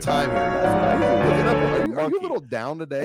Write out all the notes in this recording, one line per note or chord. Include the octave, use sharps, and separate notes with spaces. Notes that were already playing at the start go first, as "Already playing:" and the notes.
B1 B2 F#3 C#5 F5
C#5 F5
A1 G#2 F3 D5 F#5
C#5 F5
B4 D5
D2 D3 F3 D5
C#5
B4
A4 C#5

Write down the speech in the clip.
time here. That's what I do. Pick it up. like are, a you, are you a little down today?